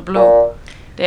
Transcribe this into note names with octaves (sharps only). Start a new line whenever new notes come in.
A#2